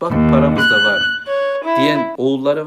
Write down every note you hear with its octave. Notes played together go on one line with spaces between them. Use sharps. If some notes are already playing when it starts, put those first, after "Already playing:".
D#2
F#6
C#5
E4